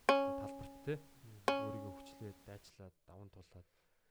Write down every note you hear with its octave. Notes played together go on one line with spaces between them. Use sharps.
C#4
C#4